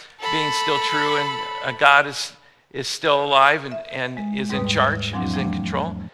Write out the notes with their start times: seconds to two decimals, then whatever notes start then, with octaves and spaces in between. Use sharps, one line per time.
0.21 A4 B5
3.72 E5
4.17 G#3
4.49 D#2 G#2 G3 B4 D#6
5.13 E2 F3 F#3 C4 D4 F#5
5.34 F3 G3 A3 D4